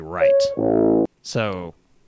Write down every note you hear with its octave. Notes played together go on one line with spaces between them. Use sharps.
C#5
A1